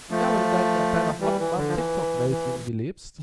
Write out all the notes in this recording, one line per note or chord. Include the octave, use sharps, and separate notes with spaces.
F3 A3
E3 G3
E3
D3
F3
E3
E3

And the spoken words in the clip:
ja, weil du in deiner, deiner Hotmom TikTok-Welt irgendwie lebst.